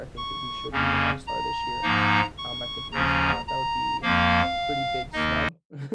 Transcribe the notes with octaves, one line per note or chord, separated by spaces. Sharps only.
C#6
F2 C#3 A#3 C#4
A#5
G#2 F3 A#3 D#4
C#6
D#2 C#3 F3 C#4 A#5
A#5
F2 F3 A#3 F5
D#2 D#3 A#3 D#4 D#5